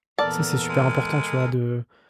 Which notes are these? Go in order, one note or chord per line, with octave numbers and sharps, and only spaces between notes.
E2 A#2 A4 A#4 D5 A5
G#3